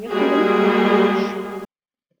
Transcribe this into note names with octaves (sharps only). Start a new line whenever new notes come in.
G3 G#3 A#3 F#4 G#4